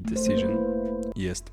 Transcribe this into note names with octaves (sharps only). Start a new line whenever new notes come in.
A3
C5
A#3
B4
E4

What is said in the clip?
Decision jest